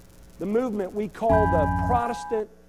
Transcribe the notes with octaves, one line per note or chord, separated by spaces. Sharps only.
G#1 F2 C#4 G#5 B5 G6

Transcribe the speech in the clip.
the movement we call the Protestant